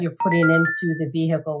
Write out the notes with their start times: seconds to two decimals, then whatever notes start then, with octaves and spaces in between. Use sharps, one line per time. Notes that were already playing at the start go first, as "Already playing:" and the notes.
0.20 A#5
0.31 B6
0.43 F6
0.54 F6
0.65 A6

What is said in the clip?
you're putting into the vehicle,